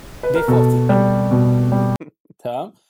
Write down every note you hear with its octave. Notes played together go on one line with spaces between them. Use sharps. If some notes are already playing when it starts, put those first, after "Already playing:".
B4
A#4
B2 A4
G3
B2
G3